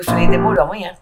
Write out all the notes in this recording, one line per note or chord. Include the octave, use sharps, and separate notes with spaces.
A#1 A#2 F3 F4
G4